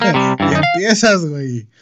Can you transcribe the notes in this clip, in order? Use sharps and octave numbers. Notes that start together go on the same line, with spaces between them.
A#3
C3 G3
G2 E3
F#2 D#4
F5